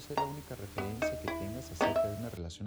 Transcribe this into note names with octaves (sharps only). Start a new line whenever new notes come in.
A#5
B3
D#4
E4
B3 D#4 E4
E5